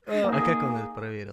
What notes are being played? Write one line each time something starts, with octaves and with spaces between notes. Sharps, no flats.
A#3 D#4 G#4